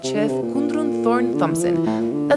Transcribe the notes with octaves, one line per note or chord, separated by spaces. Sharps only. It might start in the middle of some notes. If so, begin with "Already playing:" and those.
C3
D3
C3
A#2
A#2
D3
E3
F3
E3
A2
A#2
D3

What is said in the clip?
chef Gundrun Thorne Thompson, la